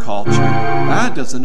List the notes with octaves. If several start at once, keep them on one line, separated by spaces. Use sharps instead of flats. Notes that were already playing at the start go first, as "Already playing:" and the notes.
A2 C#3 F4 G5 C#7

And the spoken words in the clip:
culture, that doesn't